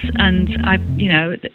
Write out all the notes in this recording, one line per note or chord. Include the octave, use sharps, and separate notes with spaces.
D#2 B3
A#3
D#2
A3
D#2 G#3
A3
D#2 A#3
F2 A3
C3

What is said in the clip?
and I, you know,